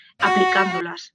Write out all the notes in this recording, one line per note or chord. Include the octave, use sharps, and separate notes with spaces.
F#4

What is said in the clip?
aplicándolas.